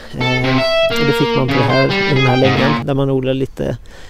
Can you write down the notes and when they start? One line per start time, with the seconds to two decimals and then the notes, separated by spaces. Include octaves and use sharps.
0.21 A4
0.44 C3
0.58 E5
0.91 A#3
1.50 C#3
1.70 C5
1.90 G3
2.16 G#4
2.29 G5
2.44 G#2
2.56 A#2